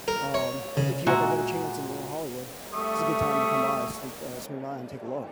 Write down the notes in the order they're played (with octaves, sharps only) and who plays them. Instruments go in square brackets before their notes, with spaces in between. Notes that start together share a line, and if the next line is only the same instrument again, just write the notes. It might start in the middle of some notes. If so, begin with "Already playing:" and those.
[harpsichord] A#4
C#5
C#3
[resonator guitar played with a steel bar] A#2 G#3 F#4 E5 A#5
[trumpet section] G3 A3 E5 C#6 D#6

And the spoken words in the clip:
Um, if you ever get a chance and you're in Hollywood, it's a good time to come by, swing, uh, swing by, and take a look.